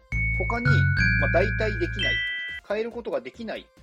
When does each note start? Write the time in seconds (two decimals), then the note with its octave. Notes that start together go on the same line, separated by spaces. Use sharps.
0.12 A1 C#7
0.65 F#2 C#3 F6 F#6
0.97 A1 F#3 G6 G#6 D7
1.99 B6 E7 G7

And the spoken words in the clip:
他に、まあ、代替できない、変えることができない